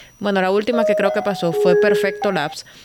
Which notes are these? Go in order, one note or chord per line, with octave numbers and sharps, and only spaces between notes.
D#5
F#5
F#5
G#4
G#6
G5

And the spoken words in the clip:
Bueno, la última que creo que pasó fue Perfecto Labs.